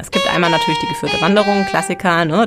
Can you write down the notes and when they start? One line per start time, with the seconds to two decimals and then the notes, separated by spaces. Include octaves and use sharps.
0.12 C#5
0.43 A#4
1.06 G#4
1.36 G4